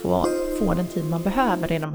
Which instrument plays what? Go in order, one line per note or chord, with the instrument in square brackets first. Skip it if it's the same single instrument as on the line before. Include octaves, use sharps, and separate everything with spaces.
[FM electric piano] D#4 F4 C5 D#5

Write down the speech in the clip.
få, få den tid man behöver i de